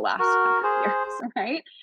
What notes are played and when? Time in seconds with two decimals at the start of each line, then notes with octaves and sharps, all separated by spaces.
0.19 F#4 A#4
0.63 G#4 C5